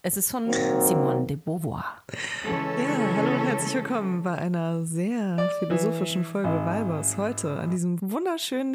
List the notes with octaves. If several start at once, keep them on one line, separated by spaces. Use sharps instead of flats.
D#3 F#3 A#3 C4
C#3 E3 G#3 C#4 A4
D5
E3
G#1